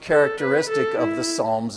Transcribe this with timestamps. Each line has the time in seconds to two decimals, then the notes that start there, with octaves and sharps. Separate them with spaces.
0.10 A4
0.39 B4
0.69 A4
0.99 E4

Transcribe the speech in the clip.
characteristic of the Psalms